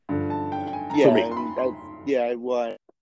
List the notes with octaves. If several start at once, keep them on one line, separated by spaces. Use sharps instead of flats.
G2 D3 F3
A5
G5
G5
G#5
A#5
A5
A#5
C6
B5
C6